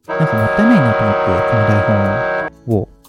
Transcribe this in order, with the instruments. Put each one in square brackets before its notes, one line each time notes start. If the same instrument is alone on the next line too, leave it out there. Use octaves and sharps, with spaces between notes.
[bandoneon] D#3 F#3 D#4 E4